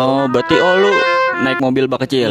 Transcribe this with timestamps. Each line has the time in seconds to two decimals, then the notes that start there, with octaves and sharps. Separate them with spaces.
0.17 D4
0.28 D#4
0.39 E4
0.50 F4 B4
0.78 F#4
0.92 C5
0.98 F#4
1.06 F4
1.27 F#4
1.34 F4